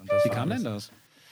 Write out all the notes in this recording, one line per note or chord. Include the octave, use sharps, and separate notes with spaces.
D5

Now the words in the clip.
Und das wie kam denn das?